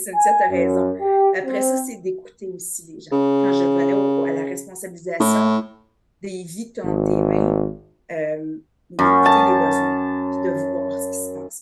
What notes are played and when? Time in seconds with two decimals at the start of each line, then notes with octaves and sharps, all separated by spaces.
0.15 G#5
0.50 F#2
1.00 G4
1.46 C4
3.12 C#3
5.20 A2
6.83 G#1
8.99 F#2
9.26 A5